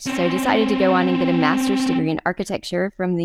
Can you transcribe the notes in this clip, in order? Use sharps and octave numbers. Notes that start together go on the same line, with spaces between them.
C4 C#4